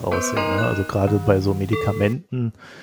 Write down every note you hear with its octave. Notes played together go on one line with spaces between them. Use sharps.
B3 B4 C5 C6 G6
D#4 A#4 D#5 A#5 C6 D#7
F#6 E7
D#3
A4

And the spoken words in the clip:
aussehen. Ne? Also gerade bei so Medikamenten